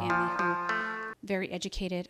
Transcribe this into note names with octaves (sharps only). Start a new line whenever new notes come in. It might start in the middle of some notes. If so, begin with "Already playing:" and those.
Already playing: A#2
F3
F3
A3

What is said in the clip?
family who very educated.